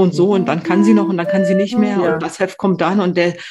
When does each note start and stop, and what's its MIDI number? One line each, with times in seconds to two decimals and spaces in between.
0.09 0.22 50
0.29 0.52 58
0.65 1.09 64
1.25 1.63 74
1.71 1.92 59
2.05 2.15 70